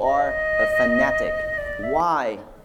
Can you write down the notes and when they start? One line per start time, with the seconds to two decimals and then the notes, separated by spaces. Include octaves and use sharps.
0.02 D#5
1.58 D5
1.83 E5